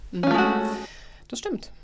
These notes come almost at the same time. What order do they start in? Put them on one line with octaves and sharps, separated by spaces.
C#4 F4 A3 G#3 F#4